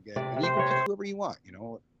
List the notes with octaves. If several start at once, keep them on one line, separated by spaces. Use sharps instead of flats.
C3 D5
C3
C5
C3 C#5
C5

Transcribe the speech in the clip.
get, and you can pick whoever you want, you know.